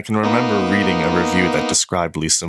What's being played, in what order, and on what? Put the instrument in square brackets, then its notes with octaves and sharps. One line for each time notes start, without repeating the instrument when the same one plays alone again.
[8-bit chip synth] A#3 B3 D#4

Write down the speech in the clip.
can remember reading a review that described Lisa